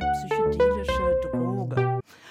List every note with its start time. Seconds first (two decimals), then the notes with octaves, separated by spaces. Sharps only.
0.01 D2 F#5
0.31 A4
0.46 D2
0.60 B4
0.88 B1 C5
1.33 B2
1.76 B2 G4